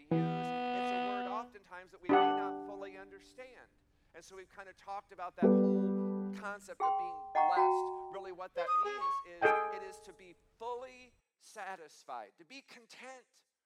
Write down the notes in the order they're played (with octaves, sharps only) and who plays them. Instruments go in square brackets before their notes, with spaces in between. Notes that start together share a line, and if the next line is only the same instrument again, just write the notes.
[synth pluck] E3 [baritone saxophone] B3
[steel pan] D4 G4 F#5
[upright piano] G3 B3 G4 A4 B4
[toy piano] G#4 G5 C6
D#5 F#5 G5 A#5 C#6
F#4 G5 A#5
[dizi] C5
D#6
G#4
C#6
[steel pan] G#4 A4 D#5 G5 G#5